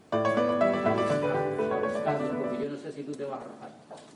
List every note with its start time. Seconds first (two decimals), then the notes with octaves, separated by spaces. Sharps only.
0.12 A2 D5
0.25 C#5
0.37 B3 D5
0.49 D5
0.61 G3 E5
0.73 D5
0.86 A2 E5
0.98 D5
1.10 D3 D5
1.22 B4
1.34 D3 G4
1.47 G4
1.59 A3 B4
1.71 C#5
1.83 A3 C#5
1.95 D5
2.07 D3 E5
2.20 D5
2.32 B3 D5
2.44 D5